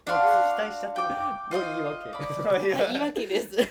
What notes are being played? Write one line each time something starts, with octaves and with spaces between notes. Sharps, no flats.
D4 F#4 F5 C6
G5 D6
F4 C5 D5 D#5
D5 B5